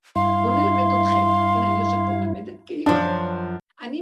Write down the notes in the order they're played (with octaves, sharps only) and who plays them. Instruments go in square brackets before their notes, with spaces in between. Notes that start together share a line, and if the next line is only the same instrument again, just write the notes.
[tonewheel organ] G2 E4 [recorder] F5 [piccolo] C6
[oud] F#2 F3 [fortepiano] D4